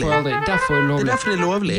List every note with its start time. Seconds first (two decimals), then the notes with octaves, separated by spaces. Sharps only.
0.11 A4
0.31 G#4
0.41 A4
0.51 B4
0.61 C5
0.71 B4
1.11 C5
1.25 B4
1.38 A4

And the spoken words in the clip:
Foreldre. Derfor er det Det er derfor det er lovlig.